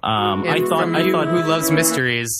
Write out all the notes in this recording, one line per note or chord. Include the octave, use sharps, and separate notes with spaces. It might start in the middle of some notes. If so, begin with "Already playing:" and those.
E3 G#3 B3 F#4
F#4
E4
E4
E3 A#3 C#4 E4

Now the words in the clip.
Um, I thought from I thought who loves mysteries.